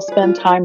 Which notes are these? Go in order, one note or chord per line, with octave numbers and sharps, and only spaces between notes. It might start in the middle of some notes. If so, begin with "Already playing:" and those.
Already playing: D5
G#4 B4
F4
A#4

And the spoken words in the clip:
spend time